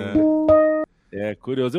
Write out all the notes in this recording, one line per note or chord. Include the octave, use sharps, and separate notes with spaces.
D#4
D#5